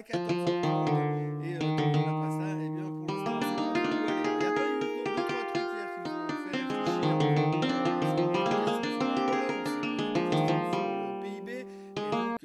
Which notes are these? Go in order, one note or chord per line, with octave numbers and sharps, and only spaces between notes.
F3
F3
F3
D#3
D3
D#3
D3
D#3
G3
A#3
D4
D#4
F4
D4
D#4
G4
G#4
G#4
A#4
A#4
G4
F4
G4
F4
D#4
D4
C4
G#3
F3
D#3
D3
D#3
F3
C4
D4
F3
D#3
F3
G3
A#3
G#3
A#3
D4
C4
G4
G#4 A#4
A#4
D4
A#3
G#3
F3
D#3
F3
G3
G#3
A#3